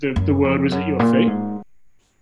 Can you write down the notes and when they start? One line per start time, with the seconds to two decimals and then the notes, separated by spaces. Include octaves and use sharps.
0.16 F#2
0.44 F2
0.72 F#2
0.99 A#2
1.27 G#2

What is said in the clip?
the, the world was at your feet?